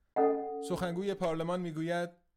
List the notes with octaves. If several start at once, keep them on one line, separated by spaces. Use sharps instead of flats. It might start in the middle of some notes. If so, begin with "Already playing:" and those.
C#4 A4 D#5 F#5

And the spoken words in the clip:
سخنگوی پارلمان می گوید